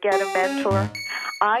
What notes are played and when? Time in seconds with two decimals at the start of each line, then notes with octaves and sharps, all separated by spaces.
0.12 G4
0.44 C#4
0.71 G#2
0.95 C#7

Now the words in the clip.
get a mentor. I